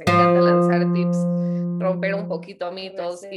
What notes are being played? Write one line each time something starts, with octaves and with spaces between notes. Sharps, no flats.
F3 F4 C5